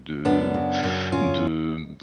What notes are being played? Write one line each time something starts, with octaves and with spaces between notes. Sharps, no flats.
F#2 B3 D4
C#3
F#2
C#3 C#4 F4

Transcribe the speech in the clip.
de, de